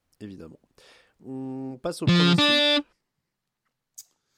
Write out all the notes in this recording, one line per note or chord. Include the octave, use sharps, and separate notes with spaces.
F3
D4